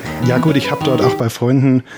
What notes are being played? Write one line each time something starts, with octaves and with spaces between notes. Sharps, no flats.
D#2
E3
C#4
B4
D#3
G4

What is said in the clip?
ja gut, ich habe dort auch bei Freunden